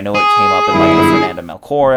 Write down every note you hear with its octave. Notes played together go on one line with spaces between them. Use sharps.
G#4
G1 F#2 E4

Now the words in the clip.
know it came up in like the Fernanda Melchor